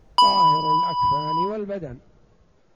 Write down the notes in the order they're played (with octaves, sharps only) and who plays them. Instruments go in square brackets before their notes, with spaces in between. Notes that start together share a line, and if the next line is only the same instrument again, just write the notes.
[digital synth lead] B5